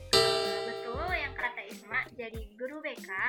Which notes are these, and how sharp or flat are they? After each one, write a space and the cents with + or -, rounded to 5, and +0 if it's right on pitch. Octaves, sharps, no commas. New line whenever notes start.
E4 +0 G4 +15 A#4 -45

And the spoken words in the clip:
eh, betul yang kata Isma, jadi guru BK